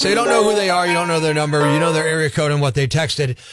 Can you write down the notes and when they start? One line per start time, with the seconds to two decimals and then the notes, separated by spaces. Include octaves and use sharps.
0.01 D3 C#4
0.25 G4 C#5 D#5 G#5
0.69 F5
0.86 A#5 G6 C#7 D#7
1.60 A#4 C5 D5 A5 E6 A6